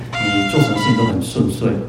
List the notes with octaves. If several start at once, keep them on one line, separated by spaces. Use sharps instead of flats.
F5
B5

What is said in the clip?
你做什么事情都很顺遂，